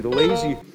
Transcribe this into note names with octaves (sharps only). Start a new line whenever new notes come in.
B4
A#4
A4
A#3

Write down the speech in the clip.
The lazy